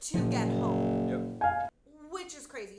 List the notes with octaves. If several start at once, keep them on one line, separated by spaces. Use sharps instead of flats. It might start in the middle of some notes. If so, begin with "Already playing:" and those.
F#1 A#2 F3
F5 G#5